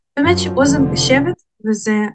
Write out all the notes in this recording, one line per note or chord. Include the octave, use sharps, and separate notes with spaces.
F#2 F3
F1 D3 F3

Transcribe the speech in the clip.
באמת שאוזן קשבת, וזה